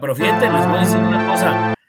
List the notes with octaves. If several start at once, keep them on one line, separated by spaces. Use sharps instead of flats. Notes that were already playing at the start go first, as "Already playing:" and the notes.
A2 F3 A3 A5
G5